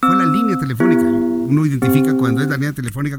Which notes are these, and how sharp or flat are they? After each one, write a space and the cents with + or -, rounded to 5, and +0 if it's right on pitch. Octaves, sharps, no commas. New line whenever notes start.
C4 -20 E6 -10
B3 +5 E4 +35 G4 +25
C4 +0 G4 +0